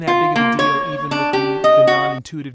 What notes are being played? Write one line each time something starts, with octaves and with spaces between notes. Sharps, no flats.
F4
A#3
C#5
D4
G4
D#5
F#4